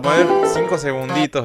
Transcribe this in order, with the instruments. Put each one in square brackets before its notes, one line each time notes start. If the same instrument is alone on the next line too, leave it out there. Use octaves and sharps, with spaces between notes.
[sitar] E3
[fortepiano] F4
G4
A4
A#4
[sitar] F3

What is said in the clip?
poner cinco segunditos